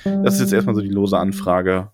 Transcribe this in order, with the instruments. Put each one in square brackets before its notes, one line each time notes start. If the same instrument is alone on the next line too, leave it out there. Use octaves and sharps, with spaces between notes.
[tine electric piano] G3